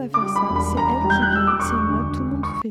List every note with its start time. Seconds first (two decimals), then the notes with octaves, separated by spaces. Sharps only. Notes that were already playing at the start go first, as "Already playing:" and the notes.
Already playing: C#3
0.14 D6
0.22 G3
0.36 B5
0.50 E1
0.56 B5
0.77 E1 A#5
1.04 G3
1.10 G6
1.22 F#6
1.32 G3 E6
1.47 D6
1.60 E1 C#6
1.88 D2
2.16 E1
2.43 C#6